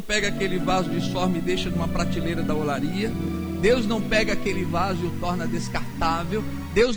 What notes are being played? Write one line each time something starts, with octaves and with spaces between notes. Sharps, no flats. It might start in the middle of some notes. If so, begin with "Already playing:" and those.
D3 A#3 C#4 E4 E5
F#5
B2 F#3 C#4 E5
E2 C#3 F#3 B3 D5
E5
A#2 G3 C#4 F#5
E2 D3 F#3 A#3 E4 D6
D6
C#3 G3 B3 E4 C#6
C#6
F#2 C#3 E3 A#3 B5
B2 G3 A#3 B5
A#5
E2 D3 G3 C#4
C#6